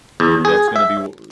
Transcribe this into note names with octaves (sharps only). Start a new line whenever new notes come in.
E2
G#4
E5